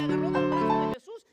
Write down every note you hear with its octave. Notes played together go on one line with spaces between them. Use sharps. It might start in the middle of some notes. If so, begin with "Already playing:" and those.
Already playing: D3
F#3
D3 C5
B5
A3
A5